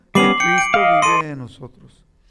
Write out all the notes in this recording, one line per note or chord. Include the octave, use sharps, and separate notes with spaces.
G3 B3 C#4 D6 C7 F#7
G5 C#7
D7
D#5 F5
A4 D#5 C6 D#7